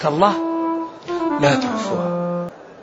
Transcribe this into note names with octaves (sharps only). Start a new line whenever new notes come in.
E4
F4
E4
D4
D4
C4
B3
A3
G3
F3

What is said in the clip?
الله لا تحصوها